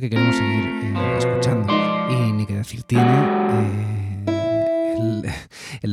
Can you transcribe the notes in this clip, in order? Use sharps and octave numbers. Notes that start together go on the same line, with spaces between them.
A3 C4 F4 A#4
B2 F3 B3 B4 C#5
F3 G#3 D#4 F4 D5 D#5 C6
G#3 C#4 F#4 G4 C#5 F#5
E4